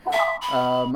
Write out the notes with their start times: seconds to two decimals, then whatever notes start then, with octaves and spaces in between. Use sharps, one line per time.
0.13 E5
0.42 B5